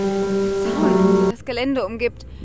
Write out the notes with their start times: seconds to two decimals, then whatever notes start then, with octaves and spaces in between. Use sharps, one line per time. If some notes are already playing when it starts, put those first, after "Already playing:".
Already playing: G3
0.22 G3
0.65 A3
0.73 G3
0.82 F#3 A3
0.93 G3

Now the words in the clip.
Der Zaun, der das Gelände umgibt,